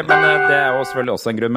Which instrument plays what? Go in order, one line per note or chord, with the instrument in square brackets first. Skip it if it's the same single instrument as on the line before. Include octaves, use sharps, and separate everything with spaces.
[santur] G4 F#5 C6